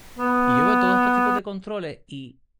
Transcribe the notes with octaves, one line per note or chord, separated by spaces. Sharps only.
B3